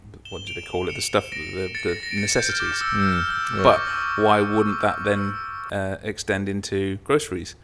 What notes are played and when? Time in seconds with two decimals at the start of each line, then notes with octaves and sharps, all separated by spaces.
0.25 E7 G7
0.47 D7 F7
0.89 C#7 E7
1.32 A#6 D7
1.75 A6 C#7
1.88 A#6
2.03 A#6
2.11 D7
2.17 A6 C#7
2.28 C#7 E7
2.39 G6
2.49 F6
2.60 D6
2.81 E6
3.03 F6
3.12 G6
3.17 F6
3.30 E6
3.45 D6
3.59 C#6
3.73 D6
3.88 E6
4.72 D6
5.16 E6